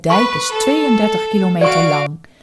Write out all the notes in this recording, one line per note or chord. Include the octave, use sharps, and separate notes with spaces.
B4 C#6
A4
F#4 D5 F5 C#6 D7